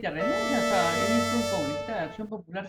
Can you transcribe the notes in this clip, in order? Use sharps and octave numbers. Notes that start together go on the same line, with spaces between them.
G2 A#3 A4 D5 E5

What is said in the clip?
que renuncie. Hasta he visto un congresista de Acción Popular